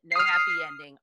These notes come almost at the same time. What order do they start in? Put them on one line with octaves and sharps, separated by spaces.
C7 D#6 F6